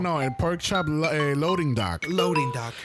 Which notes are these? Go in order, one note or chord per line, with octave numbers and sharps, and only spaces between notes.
G5
F6
D7
C#6
C6
F#7
C#7
A#4
B5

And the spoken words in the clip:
No, el pork chop lo- eh, loading dock. Loading dock.